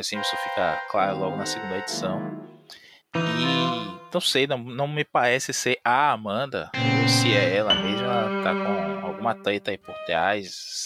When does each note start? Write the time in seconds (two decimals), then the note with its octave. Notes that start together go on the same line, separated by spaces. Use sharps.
0.15 B4 C5 F5 G5 A#5 C6
0.96 D#3 G3 B3 C4 F5
1.39 A4 C5 F#5 A#5
1.89 D#3 F#3 G#3 A#3 E4 F4
3.15 E3 D#4
3.43 F4
6.74 A#2 C#3 B3 C4
7.70 G3 F#7
9.85 D#5